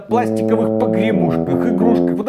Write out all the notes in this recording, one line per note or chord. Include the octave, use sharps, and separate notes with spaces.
A2
E2
F2
F2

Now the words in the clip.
пластиковых погремушках, игрушках. Вот